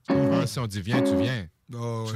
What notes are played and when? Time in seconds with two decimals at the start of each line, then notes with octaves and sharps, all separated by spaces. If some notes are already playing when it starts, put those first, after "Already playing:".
0.10 G#3 C#4 F#4 C#5
0.93 G#3 C#4 F#4 C#5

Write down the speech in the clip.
Tu comprends? Mhm. Si on dit viens, tu viens. Oh, tu ouais.